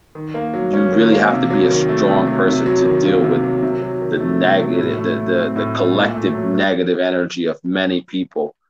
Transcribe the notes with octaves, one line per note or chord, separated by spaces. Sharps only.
D#3
A#3
F#3
C#4
D#3
A#3
C3
F#3
D#3
A3
C3
F#3
C3
F#3
D#3
A#3
C3
F#3
C3
F#3
D#3
A3
C3
F#3
A2
A3
F#3
C4
A2
A3
A#2
A3
F#3